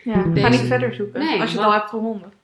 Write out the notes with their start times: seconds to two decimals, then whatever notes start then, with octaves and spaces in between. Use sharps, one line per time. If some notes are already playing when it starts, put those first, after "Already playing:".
0.15 F#3
0.25 E3
0.35 C#3
0.45 B2